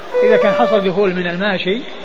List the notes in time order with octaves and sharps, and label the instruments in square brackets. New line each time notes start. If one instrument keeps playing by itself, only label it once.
[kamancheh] B4
D5